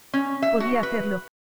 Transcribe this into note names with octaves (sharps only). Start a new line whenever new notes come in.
C#4
E5
F#4
B4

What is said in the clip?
Podía hacerlo,